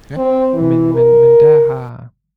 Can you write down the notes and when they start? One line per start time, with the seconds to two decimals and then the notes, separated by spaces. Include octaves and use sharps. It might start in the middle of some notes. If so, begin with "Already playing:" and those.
0.17 C4
0.54 E3
0.94 A#4